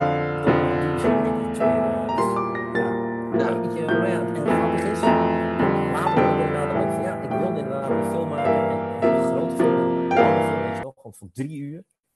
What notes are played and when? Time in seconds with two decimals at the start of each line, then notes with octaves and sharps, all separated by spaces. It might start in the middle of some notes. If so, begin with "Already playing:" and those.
Already playing: F2 D3 F3 F5
0.47 F2 D3 F3
1.04 E2 E3 A3
1.60 E2 E3 A3 E5
2.09 A#5
2.18 A#2 G3 A#3 C6
2.36 D6
2.55 A#6
2.75 A#2 G3 A#3 A6
3.32 A2 F3 A#3
3.89 A2 F3 A#3 G6
4.46 F2 E3 A3
5.03 F2 E3 A3 A#5
5.59 F2 D3 G3
6.07 A5
6.17 F2 D3 G3 G5
6.74 A2 E3 G3
7.31 A2 E3 G3 G5
7.88 G2 E3 A#3
8.38 F5
8.45 G2 E3 A#3 E5
9.02 C3 F3 A#3 E5
9.59 C3 F3 A#3
10.11 G5
10.16 G2 E3 A#3 F5